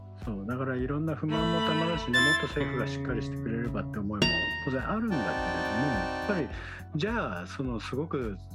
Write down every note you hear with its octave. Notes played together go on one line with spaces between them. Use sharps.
A3 B5
E4 C6 A6
C#3
A#5
C4 D#4 F#4 D5 G5 A5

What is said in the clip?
そうだからいろんな不満もたまるしねもっと政府がしっかりしてくれればって思いも当然あるんだけれどもやっぱりじゃあそのすごく